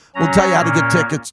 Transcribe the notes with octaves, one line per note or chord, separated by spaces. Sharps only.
F#3 C#4 A#5
A#2 A#3 C#4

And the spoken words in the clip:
we'll tell you how to get tickets.